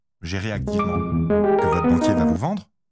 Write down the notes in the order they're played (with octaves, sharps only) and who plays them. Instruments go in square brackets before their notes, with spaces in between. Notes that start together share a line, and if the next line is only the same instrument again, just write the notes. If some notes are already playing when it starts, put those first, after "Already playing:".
[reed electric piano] C2
G#3
D6
F2
E2
G#3
G4
A#4
D#6
B3
D#4
A#3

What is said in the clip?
gérés activement, que votre banquier va vous vendre,